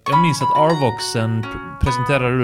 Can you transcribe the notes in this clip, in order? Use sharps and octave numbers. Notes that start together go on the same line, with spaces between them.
C#6
C#4 B5
B5
F#4
A#5
F#4
C#4
B3